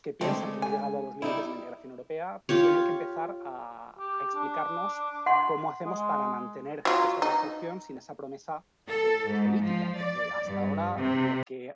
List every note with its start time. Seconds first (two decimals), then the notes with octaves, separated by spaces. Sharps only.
0.21 D3 G#3 A3 C4
0.62 G#5
1.22 G3 D#4 E4
2.49 F4 G4 C#5
3.99 G4
4.35 D4
5.26 F#5 C6
5.86 G#3
6.85 F#3 F4
7.22 D#4
8.87 A4
9.25 G#2
9.61 F3
9.95 D5
10.43 G2
10.96 C3